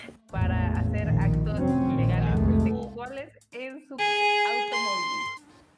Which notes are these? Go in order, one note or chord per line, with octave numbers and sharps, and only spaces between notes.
G#1 E2 A2
A#1 D#3
F1 F#3 C4 C#4
A#1 D#3
C2 F2 G#3 A3
G#4
C6